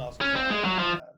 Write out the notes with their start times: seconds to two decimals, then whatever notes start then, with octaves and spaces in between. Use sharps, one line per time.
0.21 C#4
0.36 C4
0.50 G#3
0.64 F#3
0.79 F3